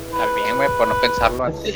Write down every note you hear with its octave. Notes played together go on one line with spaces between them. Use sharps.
B4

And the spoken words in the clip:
Está bien, güey, por no pensarlo antes.